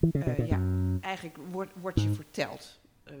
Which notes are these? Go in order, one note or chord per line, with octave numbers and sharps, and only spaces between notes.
E3
C#3
B2
A#2
F#2
G#2